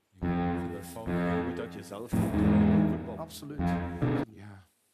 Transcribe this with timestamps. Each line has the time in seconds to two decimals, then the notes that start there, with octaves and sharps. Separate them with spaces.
0.23 F2
1.07 F2
2.13 F2 A2
2.33 E2 G#2
3.59 F2
4.02 B2 D3